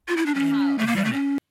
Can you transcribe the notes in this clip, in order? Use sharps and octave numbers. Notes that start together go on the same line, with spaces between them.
F4
E4
D4
C#4
A3
A#3
G3
A3
C#4